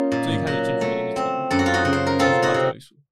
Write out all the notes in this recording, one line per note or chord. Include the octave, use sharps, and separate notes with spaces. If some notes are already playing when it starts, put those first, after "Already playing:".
Already playing: A#3 C#4 D#4 F4
A#2
F#3
A3
C4
F#2 A4
F#4
F4
D#4 F#4
C#3
C5
A#4
C4 F4 A4
D#4 F#4
C3